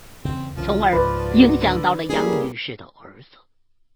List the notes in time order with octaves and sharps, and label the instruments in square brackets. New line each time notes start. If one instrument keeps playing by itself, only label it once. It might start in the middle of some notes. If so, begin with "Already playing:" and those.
[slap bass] E2 C#3 [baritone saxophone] C4
[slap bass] C2 D#3 C#4 [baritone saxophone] F3
[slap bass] C#2 G#2 [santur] B4 C5 D5
[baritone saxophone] F#3
D3
[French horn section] A2 G3 A#3 [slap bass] C#4 [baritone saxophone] G#4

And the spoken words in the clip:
从而影响到了杨女士的儿子，